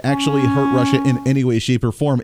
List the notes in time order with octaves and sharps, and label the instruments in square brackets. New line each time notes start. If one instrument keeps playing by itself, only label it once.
[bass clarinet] C#4